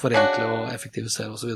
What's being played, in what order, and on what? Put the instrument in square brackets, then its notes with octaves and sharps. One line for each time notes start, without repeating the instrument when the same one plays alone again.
[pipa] C#3 D4 F#4 [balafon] C#5